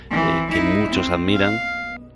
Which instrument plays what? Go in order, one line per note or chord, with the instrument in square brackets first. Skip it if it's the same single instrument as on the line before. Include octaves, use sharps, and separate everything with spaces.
[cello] E3 C4
D#4 E4
C4
F5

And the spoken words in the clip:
eh, que muchos admiran,